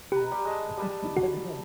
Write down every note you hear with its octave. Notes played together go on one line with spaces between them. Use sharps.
G4 B4 A#5
G3
G#3 D#5 A5
G3 B4 A5
F#4